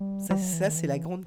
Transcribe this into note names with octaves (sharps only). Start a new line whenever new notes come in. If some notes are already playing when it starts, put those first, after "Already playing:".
Already playing: G3
G3
F#3
E3
D#3
E3